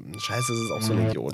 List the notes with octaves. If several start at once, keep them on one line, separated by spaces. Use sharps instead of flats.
D6
A2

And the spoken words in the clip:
scheiße, das ist auch so ein Idiot.